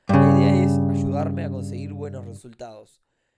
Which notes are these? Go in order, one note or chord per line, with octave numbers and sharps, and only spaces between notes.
G2 C#3